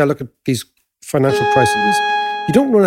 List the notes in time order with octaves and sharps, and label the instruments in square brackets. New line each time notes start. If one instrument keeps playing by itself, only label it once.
[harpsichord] G#3 [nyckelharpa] G#5